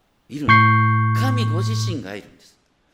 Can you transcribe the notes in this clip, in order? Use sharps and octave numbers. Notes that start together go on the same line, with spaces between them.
A2 C#6 G6 C7